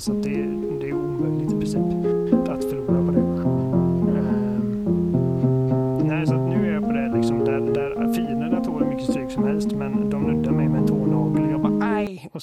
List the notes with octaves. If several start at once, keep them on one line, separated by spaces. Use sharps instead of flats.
G#3
F4
G#4
F4
D#3
G#3
F3
G#4
C4
G#4
F2
C4
C3
F2
G#3
G#3
G#3
F2
C3
C3
C3
D#3
C3
G#3
A#3
A#2
G#4
G#4
A#3
A#3
C4
C4
C4
G#3
G#3
G#3
D#2
D#3
G#3
D#3
D#4
G#3
G#4